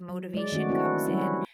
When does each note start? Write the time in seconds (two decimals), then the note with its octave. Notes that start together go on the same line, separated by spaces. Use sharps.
0.09 F#3
0.34 G#3 D5
0.52 D#3 A3 C#4 F#4
0.69 C4 D4 E4 F#4
1.06 F#3 G3 C#4 E4 F#4